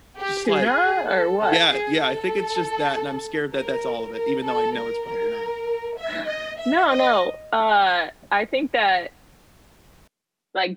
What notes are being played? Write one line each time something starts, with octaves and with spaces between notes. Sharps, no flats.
G4
G#4
A4
A4
G#4
A4
A#4
A#4
A4
A#4
A#4
E5
D#5
E5
D#5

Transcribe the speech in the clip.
just tuna like or what? yeah yeah. I think it's just that, and I'm scared that that's all of it, even though I know it's probably not. No, no. Uh, I think that like